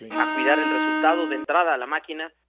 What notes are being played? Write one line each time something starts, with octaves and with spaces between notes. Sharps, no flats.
D#4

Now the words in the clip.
a cuidar el resultado de entrada a la máquina,